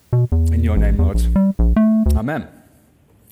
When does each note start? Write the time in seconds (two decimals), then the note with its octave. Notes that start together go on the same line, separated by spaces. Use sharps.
0.13 B2
0.32 E2
0.76 A1
0.99 E2
1.14 A#1
1.36 G3
1.59 A#1
1.76 A3
2.06 D2